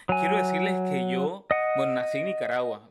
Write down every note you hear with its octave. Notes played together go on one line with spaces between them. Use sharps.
F#3 G#5
D#5 F#5